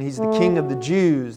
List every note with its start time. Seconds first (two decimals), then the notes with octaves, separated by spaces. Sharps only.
0.18 A3
0.53 F#4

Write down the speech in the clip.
He's the king of the Jews.